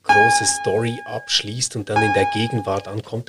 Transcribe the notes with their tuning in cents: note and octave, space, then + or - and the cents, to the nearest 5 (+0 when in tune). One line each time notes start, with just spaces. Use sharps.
G#5 -30
G#5 -25